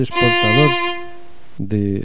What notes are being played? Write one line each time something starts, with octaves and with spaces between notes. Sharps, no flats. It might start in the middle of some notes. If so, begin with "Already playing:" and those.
F4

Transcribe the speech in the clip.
exportador de